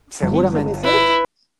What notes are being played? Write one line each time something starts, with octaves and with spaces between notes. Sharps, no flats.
G1
E4 B4